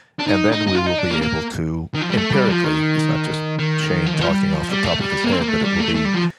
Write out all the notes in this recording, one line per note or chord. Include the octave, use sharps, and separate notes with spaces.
D4
D#4
D#4
D#4
F4
D#4
D4
A#3
A#3
D#3
F3
G3
A3
G3
F3
D#3
D#3
F3
D#3
F3
G3
F3
G3
A3
G3
A#3
C4
A#3
A3
G3
A3
A3
G3
F3